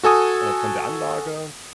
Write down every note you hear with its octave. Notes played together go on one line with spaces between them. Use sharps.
F#4 A4 G#5 D#6